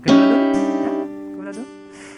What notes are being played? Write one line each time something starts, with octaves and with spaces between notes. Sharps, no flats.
C#4 D#4 E4 G4